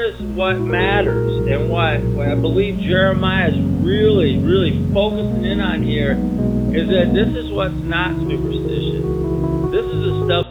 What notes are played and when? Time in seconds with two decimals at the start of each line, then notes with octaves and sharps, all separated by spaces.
0.20 B1 G#3
0.40 F#4
0.50 A#2
0.59 E4
0.70 A#4
0.79 B1 G#4
1.08 A#2 A#4
1.38 B1
1.67 A#2
1.97 B1
2.26 A#2 C#4
2.55 G#1 F#3
2.76 G#3
2.86 F#2 C#3 E3
2.95 A#3
3.15 G#1 F#3
3.35 G#3
3.45 F#2 C#3 E3 C#4
3.55 B3
3.73 G#1 B3
3.94 A#3
4.04 F#2 C#3 E3
4.13 G#3
4.33 G#1 F#3
4.62 F#2 C#3 E3
4.91 B1 G#3
5.12 G#3
5.21 B2
5.31 A#3
5.50 B1 D#4
5.79 B2
6.09 B1 B3
6.39 B2 G#3
6.68 B1 F#3
6.88 G#3
6.98 B2 A#3
7.07 B3
7.27 C#2 D#4
7.57 C#3 E3
7.86 C#2 E4
8.05 E4
8.16 C#3 E3
8.26 F#4
8.45 C#2 G#4
8.65 A#4
8.75 C#3 E3
8.84 G#4
9.04 C#2 F#4
9.24 E4
9.34 C#3 E3
9.43 E4
9.63 G#1 F#4
9.92 G#2 D#3
10.11 F#4
10.22 G#4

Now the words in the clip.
as what matters and what, what I believe Jeremiah is really, really focusing in on here is that this is what's not superstition. This is the stuff